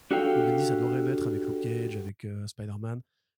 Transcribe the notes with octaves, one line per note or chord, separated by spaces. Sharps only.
D4 F#4 G4 A4 F5 G5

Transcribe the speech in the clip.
que Bendis adorait mettre avec Luke Cage avec euh, Spider-Man